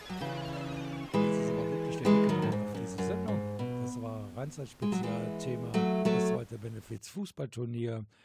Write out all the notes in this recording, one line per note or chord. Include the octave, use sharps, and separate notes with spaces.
F#3
C#3 E3
E3 G#3
E3 G#3
D#3 F#3
A2
G#2
F#2
F#2
G#2
B2
G#3
F#3
E3 G#3
F#3 A3
F#3 A3